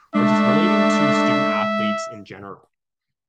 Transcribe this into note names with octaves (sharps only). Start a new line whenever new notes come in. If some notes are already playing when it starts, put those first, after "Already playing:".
G#3 A3 D4 E5